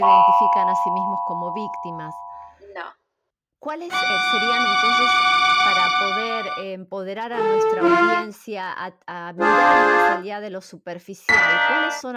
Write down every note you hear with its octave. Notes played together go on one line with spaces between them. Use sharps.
F5 G5 A5 B5 C#6
F#5 D6
A4
F4
D4 F4 G#4 C5
A#3 D4 D#4 B6